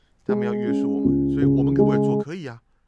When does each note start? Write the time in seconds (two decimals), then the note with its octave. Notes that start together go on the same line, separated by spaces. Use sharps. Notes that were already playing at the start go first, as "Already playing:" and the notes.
0.29 G#3
0.67 C#4
1.05 C#2
1.42 C#3
1.79 G#3